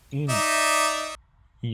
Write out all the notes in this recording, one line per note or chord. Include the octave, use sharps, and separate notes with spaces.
D#4 D5 E5